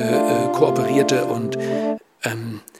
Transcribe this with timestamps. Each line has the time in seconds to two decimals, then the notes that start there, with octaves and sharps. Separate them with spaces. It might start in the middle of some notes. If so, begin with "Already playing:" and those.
Already playing: A3
0.09 D4 F4
0.29 C3
0.49 C3
0.69 A3
0.89 D4
1.09 C3
1.30 C3
1.51 A3
1.70 D4
1.82 D4